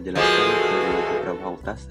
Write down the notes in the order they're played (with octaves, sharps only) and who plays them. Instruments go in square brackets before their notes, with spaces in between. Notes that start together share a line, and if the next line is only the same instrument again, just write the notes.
[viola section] E3 F#4 A4 [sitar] F3 G#3 A#3